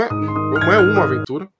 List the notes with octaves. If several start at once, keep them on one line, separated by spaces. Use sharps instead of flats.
G#2 D#6
C6
D#3 D#6
F6
G#2 G#6
F6
D#3
D#6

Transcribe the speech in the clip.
é, não é uma aventura,